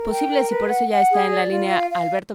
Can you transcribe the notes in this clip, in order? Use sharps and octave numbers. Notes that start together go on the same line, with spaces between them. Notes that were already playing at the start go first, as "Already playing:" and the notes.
Already playing: A#4
G5
A#4
B4
F#5
F#5
G#4
D5
F4
F5
F5